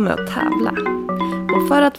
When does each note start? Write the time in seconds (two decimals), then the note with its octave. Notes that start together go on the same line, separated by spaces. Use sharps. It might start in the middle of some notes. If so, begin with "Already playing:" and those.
0.17 F#3 A#4
0.40 B3 D#4
0.52 E4
0.63 F#3
0.77 G#4
0.86 B3 F#4
1.09 F#3
1.20 E4
1.32 F#3
1.49 F#4
1.55 F#3 E4